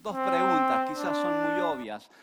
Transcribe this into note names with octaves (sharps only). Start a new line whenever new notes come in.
C4
D4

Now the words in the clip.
dos preguntas, quizás son muy obvias,